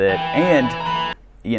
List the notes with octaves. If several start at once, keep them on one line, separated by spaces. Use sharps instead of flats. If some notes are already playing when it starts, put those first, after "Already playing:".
E3 G5
A#5
E3 B5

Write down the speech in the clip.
it, and you